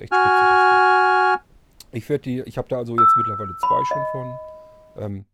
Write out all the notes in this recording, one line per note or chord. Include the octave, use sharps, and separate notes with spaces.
F#4 G#5 F6
E6
B5
D#5